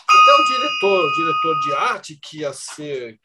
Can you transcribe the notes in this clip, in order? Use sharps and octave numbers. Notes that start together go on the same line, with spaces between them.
D#6 D#7 F7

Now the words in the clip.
Até o diretor, o diretor de arte, que ia ser.